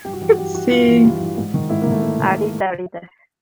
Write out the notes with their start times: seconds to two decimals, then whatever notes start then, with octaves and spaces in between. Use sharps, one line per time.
0.05 G2 G4
0.13 F#4
0.22 E3 G4
0.30 F#4
0.38 G2 G4
0.54 E3 F#4
0.71 G2 F4
0.88 E3
1.04 G2
1.20 E3
1.38 G#2
1.54 D#3
1.70 G#2 E4
1.82 A#3
1.87 D#3 A3
2.03 G#2
2.20 D#3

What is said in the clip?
Sí, Ahorita, ahorita.